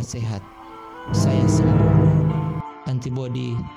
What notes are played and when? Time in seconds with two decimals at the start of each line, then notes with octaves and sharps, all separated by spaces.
1.07 C2 G#2 D#3 E3